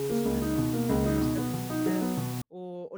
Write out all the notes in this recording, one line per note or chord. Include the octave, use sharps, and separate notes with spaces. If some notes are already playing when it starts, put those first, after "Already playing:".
Already playing: C#3
A#3
C#2
D#4
B2
A#3
C#2
D#4
B2
B3
B2
D#4
F#3
B3
B2